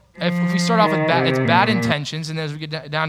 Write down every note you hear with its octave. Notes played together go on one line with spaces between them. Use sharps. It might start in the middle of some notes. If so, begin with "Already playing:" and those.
F3
D#3
C3
A#2